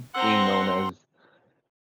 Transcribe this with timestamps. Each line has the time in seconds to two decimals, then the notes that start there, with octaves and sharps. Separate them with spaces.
0.15 C4 F#5 A#5 C6 E6